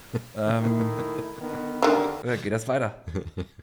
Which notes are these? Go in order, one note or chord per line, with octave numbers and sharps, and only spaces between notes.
D#3 A3 E4
D3 D#3 B3
D3 D#3 D4 G4 A#4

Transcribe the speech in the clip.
ähm, ja, geht das weiter.